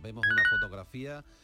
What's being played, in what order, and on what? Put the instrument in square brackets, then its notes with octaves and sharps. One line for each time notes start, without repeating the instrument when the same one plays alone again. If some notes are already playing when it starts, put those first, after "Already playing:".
[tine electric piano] G#6
F#6
A#6
F#6